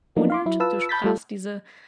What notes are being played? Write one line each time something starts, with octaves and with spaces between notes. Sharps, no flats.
F3 F#3 A#3 B3 D4 D#4
F5 C6 D6
F#3 E4
F4 B4 F5 A5 E6
A5 B5 G6 A6 B6
G3 A3 F4 A4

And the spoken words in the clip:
Und du sprachst diese